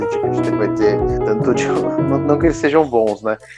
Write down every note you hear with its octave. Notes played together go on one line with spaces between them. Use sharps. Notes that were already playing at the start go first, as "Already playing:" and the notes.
A#4
G#4
B1 B2 F#4
E4
E4
E4
B1 B2 G#4
F#4
G#4
F#1 F#2 C#3
G#4
F#4
D#4
F#1 F#2 C#3 E4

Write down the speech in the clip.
A gente acredita que vai ter tanto de. Não, que eles sejam bons, né?